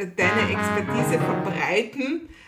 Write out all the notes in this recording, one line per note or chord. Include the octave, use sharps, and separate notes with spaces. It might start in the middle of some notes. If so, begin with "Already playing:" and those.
G#2 G#3
F#2
F#2 G#3
C#3 G#3
D#3
F3
D#3 F#3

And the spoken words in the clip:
deine Expertise verbreiten,